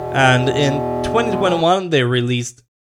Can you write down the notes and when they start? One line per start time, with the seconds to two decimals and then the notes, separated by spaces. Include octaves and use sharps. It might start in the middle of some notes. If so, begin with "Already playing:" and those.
Already playing: E2 B2
1.31 G#3
1.41 E3 F#3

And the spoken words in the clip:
And in 2021, they released